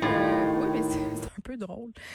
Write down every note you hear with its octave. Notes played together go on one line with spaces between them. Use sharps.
A2 D#3 F4 G4